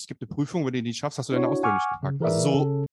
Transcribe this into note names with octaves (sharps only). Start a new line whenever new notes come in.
D4 E4 F#4 C#5
F#5 G#5 C#6 D6 F6
C#3
E3 G#4 A#4 B4 D5 E5
C#3 C#4 A4